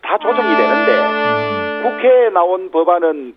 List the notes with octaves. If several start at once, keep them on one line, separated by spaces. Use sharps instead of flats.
A3 D4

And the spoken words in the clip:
다 조정이 되는데 음, 국회에 나온 법안은